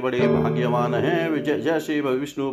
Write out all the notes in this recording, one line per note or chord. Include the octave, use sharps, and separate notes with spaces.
D#3 A#3 F#4 G4 A4 D5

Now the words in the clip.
बड़े भाग्यवान हैं। जैसे विष्णु